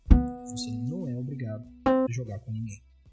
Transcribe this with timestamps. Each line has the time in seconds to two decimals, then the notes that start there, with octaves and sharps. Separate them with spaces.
0.11 B3
1.86 C4